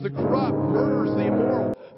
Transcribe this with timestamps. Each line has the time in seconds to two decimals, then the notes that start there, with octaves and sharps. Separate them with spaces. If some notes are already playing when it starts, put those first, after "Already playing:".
Already playing: C#3
0.16 G2 A#2 G#3 D#4 A#4 C#5
0.45 G#2 C#3
0.73 G#3 D#4 A#4 C#5
1.01 G#2 B2 G#3
1.31 D#4 A#4 C#5 E5